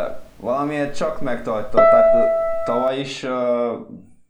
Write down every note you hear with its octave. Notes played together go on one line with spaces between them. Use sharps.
E5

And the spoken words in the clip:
valamiért csak megtartott. Tehát tavaly is uh,